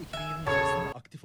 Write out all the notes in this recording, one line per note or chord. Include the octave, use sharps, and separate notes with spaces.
E5 G#5
E1 C#3 A4 C#5 A5